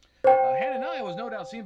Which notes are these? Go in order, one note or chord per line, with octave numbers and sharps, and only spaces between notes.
C5 G5